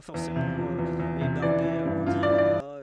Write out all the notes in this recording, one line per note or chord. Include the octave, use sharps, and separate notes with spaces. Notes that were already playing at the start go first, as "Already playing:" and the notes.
E2
C3
F3
E2
E2
C3
E3 D5
E3
G2
G2 F4
E3 D5
D5